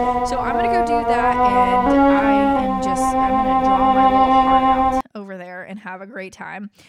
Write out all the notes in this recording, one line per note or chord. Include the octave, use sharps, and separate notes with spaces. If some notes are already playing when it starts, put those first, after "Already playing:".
Already playing: B3
A#3
B3
C#4
C#4
C4